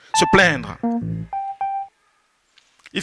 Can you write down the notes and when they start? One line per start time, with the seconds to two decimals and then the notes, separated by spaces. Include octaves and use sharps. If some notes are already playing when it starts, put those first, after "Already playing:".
0.14 A5
0.42 A1
0.83 A#3
1.01 A1
1.33 G5
1.61 G5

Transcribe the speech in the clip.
se plaindre. Il